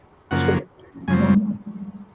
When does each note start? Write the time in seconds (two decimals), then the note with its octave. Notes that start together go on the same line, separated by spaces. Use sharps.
0.31 F#2 C#3 F3 A#3 F#5
1.08 F#2 C#3 F3 C4 G#5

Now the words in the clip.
masculino. Uhum.